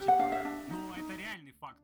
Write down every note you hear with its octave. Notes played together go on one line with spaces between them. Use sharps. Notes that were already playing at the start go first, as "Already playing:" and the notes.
Already playing: G4
F#5
D4 F5
E5
D4
D#4
D#4